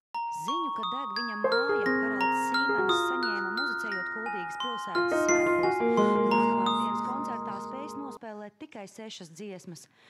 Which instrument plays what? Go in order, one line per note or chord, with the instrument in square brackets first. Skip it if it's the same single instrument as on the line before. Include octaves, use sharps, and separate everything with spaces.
[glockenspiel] A#5
C#6
D#6
G#6
[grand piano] C5
[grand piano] A#4 [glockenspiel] F6
[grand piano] G#4
[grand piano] C4 [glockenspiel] A#6
[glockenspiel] A#5
F6
[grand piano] G#4
F#4
[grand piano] F4 [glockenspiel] D#6
[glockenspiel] F#6
F6
A#6
G#5
C6
[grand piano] F4 [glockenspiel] F6
[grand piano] D#4
[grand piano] F4 [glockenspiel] C7
[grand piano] F4
[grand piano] F#4 [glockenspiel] G#5
[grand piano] A#3
[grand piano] G#3 [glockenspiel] C6
[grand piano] A#3
[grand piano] A#3 [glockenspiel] A#5
[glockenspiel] D#6